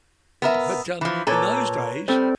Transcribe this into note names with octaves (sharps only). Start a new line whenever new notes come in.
B3 A#4 E5
E3 F3
A#2 A4 B4 C#5 A#5
G3 C4 A4 C5